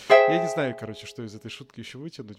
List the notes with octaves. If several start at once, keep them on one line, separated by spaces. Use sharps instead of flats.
G#4 C5 E5 G5